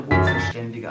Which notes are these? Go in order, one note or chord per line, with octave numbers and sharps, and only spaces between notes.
F#2 B6
A6